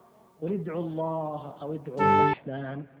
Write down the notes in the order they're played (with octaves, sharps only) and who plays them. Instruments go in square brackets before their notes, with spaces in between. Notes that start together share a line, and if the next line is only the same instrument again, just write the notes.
[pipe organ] G2 D3 G3 [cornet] A4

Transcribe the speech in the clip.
قل ادعوا الله أو ادعوا الرحمن.